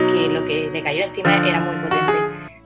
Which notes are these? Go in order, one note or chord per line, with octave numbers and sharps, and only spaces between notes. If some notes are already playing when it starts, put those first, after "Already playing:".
Already playing: B2 F#3 D#4
D3 F3
F#4
G#4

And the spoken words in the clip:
que lo que le cayó encima era muy potente